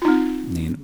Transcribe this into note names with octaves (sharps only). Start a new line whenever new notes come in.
C4 D#4 F4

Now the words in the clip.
niin